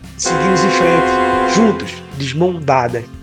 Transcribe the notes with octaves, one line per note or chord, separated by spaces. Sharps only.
B3 C4 F4 F#4 G#4 B4